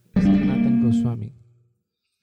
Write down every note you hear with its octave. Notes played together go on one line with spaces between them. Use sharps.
G3
D4
G3
A#3